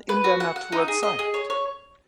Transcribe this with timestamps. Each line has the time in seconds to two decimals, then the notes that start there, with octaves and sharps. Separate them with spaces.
0.09 B4
0.24 F#4
0.40 F#5
0.56 F#5
0.72 D#4
0.88 G#4
1.03 D#5
1.19 G#4
1.34 C#5
1.50 C#5